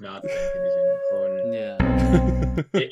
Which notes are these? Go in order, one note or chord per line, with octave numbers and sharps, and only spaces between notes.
C#5
B1 C4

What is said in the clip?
na te denken in die zin. Gewoon, Ja. ik,